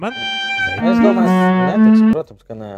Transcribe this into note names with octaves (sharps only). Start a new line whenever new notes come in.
G5
A#3
F#3
A3